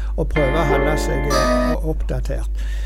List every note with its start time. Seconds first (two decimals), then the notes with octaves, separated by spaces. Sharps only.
0.36 G#3 D4 F4
0.70 G4 A4 C#5
1.31 B3 D#4 E4 D5 D#5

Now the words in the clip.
og prøver å holde seg uh, oppdatert.